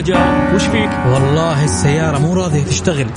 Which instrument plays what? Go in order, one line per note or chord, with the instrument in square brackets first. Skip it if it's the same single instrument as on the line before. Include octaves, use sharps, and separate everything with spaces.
[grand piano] E2 C#4 D4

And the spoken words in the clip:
جار وش فيك؟ والله السيارة مو راضية تشتغل.